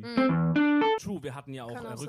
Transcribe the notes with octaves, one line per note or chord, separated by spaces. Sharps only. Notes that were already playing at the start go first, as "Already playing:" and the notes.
C4
E2
D4
A4